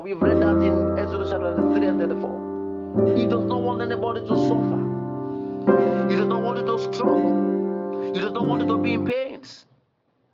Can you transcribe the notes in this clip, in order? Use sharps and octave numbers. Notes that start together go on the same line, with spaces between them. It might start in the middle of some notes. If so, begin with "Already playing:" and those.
F2 E3 G3 C4
G3 D4 F4
A2 G3 C4 G4 D5
C3 G3 D4 F4
G3 C4 F4 C5
G3 D4 F4 C5
G2 D3 F3 C4